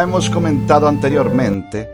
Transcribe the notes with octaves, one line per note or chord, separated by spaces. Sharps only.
A2 F3 G#3 A4
D3 G3 C4 B4
C#5
C5